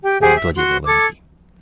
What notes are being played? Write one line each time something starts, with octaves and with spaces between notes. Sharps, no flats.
G4 G5
G4 G#4 C5 F#5
E5
F#4 C6
A4 D6 G#6